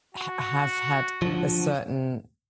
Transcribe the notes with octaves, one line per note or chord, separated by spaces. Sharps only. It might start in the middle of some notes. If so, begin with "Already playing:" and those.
F#4
D3 F3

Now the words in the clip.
have had a certain